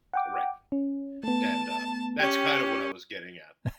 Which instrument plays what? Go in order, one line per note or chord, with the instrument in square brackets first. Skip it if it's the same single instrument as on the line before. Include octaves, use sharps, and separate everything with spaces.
[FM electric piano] F#5 G5 D6
C#4
[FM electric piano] A3 B3 [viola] A5
[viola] C#4 G4 [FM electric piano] G5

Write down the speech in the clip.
right, and uh, that's kind of what I was getting at.